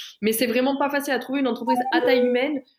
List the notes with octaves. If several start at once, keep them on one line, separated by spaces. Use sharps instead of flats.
A#5
F#5
G5
E4
B4